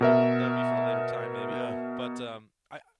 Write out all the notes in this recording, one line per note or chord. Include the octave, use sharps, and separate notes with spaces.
B2 A#4 E5